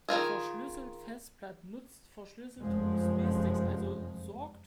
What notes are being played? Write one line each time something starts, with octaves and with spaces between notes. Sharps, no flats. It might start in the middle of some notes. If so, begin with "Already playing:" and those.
D#3 G#3 F4 G#4
F1 F#2 F3 G#3